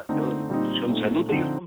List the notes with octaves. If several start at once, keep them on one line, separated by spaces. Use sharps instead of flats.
D3 A3 C4 D#4
A#2 G3 C4 D#4
A#2 A3 C4 D#4
D3 F3 C4 D#4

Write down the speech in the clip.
aseo de la institución de salud, ellos son